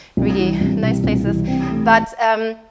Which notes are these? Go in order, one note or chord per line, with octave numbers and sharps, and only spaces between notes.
C2
E3
C2
C3
C2
E3
C4
A3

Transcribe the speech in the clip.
really nice places. But um,